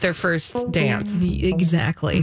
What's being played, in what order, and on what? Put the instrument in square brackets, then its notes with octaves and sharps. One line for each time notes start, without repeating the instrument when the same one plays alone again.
[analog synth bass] B3
G#3
C#2
E3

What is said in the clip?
their first dance. The- Exactly.